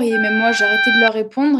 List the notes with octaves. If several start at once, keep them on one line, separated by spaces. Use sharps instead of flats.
G5
G5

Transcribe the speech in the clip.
Et même moi, j'ai arrêté de leur répondre.